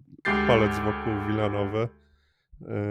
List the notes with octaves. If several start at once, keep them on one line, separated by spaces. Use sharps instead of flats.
D2 G#3 G4 G6 A6 C7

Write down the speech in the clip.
palec wokół Wilanowy